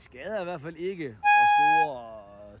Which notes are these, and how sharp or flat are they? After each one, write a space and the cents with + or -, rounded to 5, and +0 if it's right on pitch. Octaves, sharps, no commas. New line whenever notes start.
G#5 -5